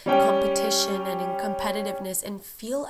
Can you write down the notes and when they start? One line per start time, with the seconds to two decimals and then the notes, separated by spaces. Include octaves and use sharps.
0.06 G3 C#4 G5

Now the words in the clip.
competition and in competitiveness and feel